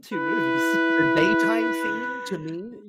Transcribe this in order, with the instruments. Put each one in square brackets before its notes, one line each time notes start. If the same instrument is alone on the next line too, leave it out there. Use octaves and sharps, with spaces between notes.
[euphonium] E4 [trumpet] B4